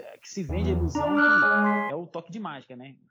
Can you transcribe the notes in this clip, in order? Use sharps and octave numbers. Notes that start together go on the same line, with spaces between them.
E2
D4 A#5
D6 F6 F#6
G#3 C#5 G#5
C6 B6